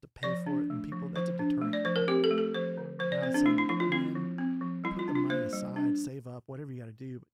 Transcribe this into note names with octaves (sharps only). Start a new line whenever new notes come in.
F3 D5
D4
A3
F3
F3 C5
D4
A3
D5
F3 C5
A#4
C4 G4
A4
A3
A4
F3 C5
D3
F3 C5
D5
C4 C5
D4
A3 E4
E4
F3 E4
F4
C4 E4
F3
C4
F3
G3 E4
F4
D4
F4
A#3 C5
G3
D4